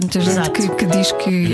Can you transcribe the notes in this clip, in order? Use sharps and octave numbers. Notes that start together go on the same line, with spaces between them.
G#4
B1 B2 F#3 F#4
E4 G#4
F#4 B4
B4 E5
G#4 C#5